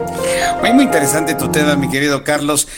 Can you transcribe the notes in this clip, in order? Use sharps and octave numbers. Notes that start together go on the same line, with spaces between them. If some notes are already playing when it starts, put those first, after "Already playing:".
Already playing: F2 C3 D#3 A#4 F5
C5
F5
D#5
F5
G#4
F2 D#3